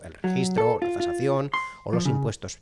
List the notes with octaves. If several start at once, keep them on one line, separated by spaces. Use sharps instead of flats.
F#3
A4
F4
F4
C6
F3
C#3